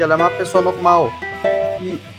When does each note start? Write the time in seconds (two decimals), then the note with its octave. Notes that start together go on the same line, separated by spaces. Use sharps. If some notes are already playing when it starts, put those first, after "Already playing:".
0.18 G4 B4 F5
0.55 F#4 A4 A#4
0.83 F5 G#5 B5
1.22 G4
1.44 G4 A4 D5 E5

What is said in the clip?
ela é uma pessoa normal. E